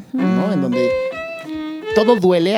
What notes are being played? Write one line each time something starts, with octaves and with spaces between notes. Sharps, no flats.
F#3
C5
E5
D#4
A4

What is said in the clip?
¿no? En donde todo duele